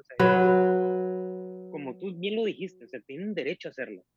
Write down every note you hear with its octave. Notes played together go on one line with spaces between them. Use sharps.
F#3 B4